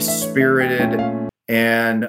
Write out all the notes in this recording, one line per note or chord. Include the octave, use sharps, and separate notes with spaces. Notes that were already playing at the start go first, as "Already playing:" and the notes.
Already playing: E3 A3 D4
E5
C#5
E5
G5
A#2 A3 C#4 G5
F5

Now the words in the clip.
spirited and